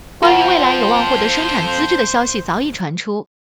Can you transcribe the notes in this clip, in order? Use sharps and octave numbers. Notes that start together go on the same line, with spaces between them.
F2 F3 F4 F#4 C5 A5